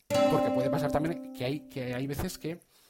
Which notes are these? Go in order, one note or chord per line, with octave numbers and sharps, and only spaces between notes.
C4 D4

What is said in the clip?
porque puede pasar también que hay, que hay veces que